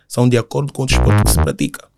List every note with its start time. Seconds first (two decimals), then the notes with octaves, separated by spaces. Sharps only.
0.90 B1
1.07 G#2
1.23 A1
1.35 D#2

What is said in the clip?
são de acordo com o desporto que se pratica.